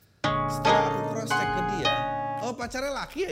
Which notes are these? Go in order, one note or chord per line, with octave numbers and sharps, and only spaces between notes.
A#2 D3 G#3 C#4
G#3 A#3 C#4 D#4 A4 D#5 A#5
G#4 F#5 C6
C#4 D#5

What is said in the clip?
Setelah aku cross check ke dia oh pacarnya laki ya?